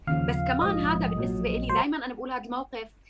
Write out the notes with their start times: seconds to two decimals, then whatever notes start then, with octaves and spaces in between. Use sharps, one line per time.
0.07 D#2 C#3 F3 F5
0.61 A#1 G#2 F3 D#5
1.17 A#1 A#2 F#3
1.69 A#2 F#3 C5